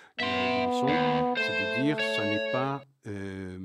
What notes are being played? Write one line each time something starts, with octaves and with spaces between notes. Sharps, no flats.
B3 E5 C6
D#2
A3 C5
C#5